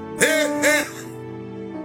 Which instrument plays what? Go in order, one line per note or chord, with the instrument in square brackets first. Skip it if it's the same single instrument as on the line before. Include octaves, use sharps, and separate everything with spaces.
[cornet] D4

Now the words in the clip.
Hé, hé.